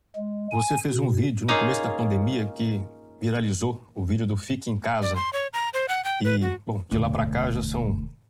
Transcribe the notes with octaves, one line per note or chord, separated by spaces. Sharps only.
G#3
G#5
B2
A#3 C#4 D#4 F4 G#4 F5
D5
C6
C#5
A#5
C5
F#5
G5
B4
F#4
E1 D2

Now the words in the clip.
Você fez um vídeo no começo da pandemia que viralizou, o vídeo do Fique em Casa. E, bom, de lá para cá já são